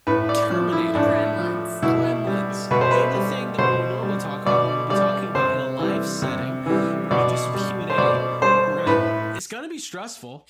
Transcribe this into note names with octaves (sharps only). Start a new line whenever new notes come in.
A2 B4
D5
F3
E4
A2 D4
F3
B2 E4
G3
B2 B4
C5
B4
G3
B2 C5
G3
B2 D5
G3 D5
C3 C5
E3 G3
C3
E3 G3
B2 D5
G3
C5
B2 D5
G3 C5
A2 B4